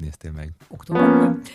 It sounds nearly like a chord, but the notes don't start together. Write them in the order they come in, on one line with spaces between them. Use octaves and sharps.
F3 B3 C#4 A#3